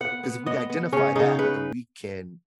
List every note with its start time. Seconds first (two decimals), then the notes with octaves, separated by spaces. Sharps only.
0.01 B3 F#5
0.24 B3
0.46 B3 D#5
0.70 B3
0.92 C#3 C#4
1.15 C#3 D#4
1.38 C#3 B4